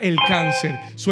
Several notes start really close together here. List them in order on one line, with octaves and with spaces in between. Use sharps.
C6 G#5 C5 G5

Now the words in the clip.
el cáncer, su